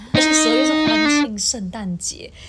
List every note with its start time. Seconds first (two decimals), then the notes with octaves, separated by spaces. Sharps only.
0.15 D#4
0.88 D#4
1.05 D4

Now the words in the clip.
而且十二月是欢庆圣诞节，